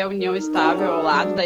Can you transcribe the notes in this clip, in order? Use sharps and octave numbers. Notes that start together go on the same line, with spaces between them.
A#4
D#4
C#4 F#4 C#5
G#4 A4
F#3 D4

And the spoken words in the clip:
a união estável ao lado da